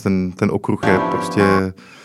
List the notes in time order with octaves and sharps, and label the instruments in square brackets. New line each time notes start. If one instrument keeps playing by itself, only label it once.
[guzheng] F3 B3 E4 [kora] C#4 D4 G4
[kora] C4 C#4 B4